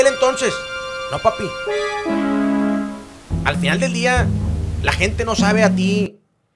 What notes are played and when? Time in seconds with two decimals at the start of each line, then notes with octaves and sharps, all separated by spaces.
0.02 C5 D6 F6
1.67 G#4 D5 G#5 D6 B6
2.05 G#3 C#4 E4
3.30 G1 F2 E3
3.55 F3
4.16 D#2 G#2 E3 G#3
4.41 G1 D#2
5.38 A2 F#3 A#3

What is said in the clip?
él entonces. No, papi. Al final del día, la gente no sabe a ti